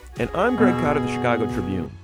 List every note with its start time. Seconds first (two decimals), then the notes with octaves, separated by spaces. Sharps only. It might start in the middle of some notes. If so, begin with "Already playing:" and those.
0.13 F#4 G#4
0.58 B2 E6